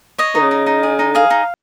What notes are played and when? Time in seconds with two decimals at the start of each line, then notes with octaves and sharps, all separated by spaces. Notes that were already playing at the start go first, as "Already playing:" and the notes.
0.18 C#5 D#5
0.35 D#4
0.51 D#4
0.66 D#4
0.83 G#4
0.99 D#4
1.15 G#4 F5
1.30 D#4